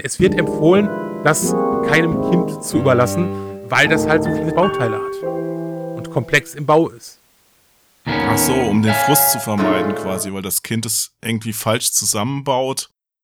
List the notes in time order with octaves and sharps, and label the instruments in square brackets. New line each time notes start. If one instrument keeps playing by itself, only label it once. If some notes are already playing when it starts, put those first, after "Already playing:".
[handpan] D#3 F3 G3 G#3 D4
E4 F4 B4
F3 G3 A#3 C4 F#4 G#4
A#3
D#3 G#3 C4 E4
[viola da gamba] G2
[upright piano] D#1 A1 [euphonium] D#3
[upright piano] D#1 A6 [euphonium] D#3
[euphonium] G4 [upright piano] C#6 G6 F7
[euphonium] E3 [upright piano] G4 C5
[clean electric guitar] D#2 D#3 G3 A#3 B3 C#4
C#5 E5 F5 G#5
[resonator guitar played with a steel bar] A#2 G#3 A3 C#4 D#4 F4